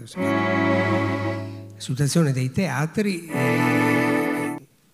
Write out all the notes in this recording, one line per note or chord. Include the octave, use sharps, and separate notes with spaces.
G#2 F#3 C#4 E4
E3 B3 D4 A4